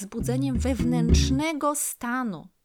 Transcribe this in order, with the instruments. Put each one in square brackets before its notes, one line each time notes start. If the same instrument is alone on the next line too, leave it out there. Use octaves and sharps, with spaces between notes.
[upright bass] C3
D#2
E3
D2 C#3